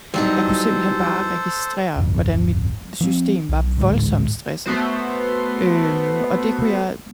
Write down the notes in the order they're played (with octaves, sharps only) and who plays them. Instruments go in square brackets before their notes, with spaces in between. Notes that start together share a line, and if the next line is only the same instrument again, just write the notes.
[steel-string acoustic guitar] E2 F#3 D#4 [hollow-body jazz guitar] G3 [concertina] A4 C5
[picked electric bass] D1 G1 F2
F3 C4
B1
A1 D2 G#2 G#3
[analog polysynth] A3 B3 F#4 C5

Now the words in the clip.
Jeg kunne simpelthen bare registrere, hvordan mit system var voldsomt stresset. Øhm, og det kunne jeg